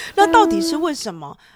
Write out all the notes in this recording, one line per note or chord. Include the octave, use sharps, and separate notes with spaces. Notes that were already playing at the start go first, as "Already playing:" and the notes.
E4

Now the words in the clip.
那到底是为什么？